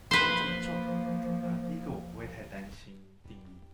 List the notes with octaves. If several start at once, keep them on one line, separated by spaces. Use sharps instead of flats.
F3 A#3 B4 C5